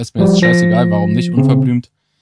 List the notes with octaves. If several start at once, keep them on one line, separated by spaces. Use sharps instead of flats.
F3 G3 F#4
F3 A#6
C#3 C4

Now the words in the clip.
Ist mir jetzt scheißegal, warum nicht, unverblümt.